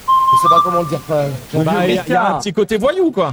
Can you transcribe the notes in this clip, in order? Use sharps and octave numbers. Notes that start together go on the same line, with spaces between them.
C6
C6
D6